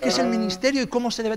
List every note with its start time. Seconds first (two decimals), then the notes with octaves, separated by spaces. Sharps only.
0.02 C3
0.07 F#3
0.12 B2
0.18 F3
0.23 F#3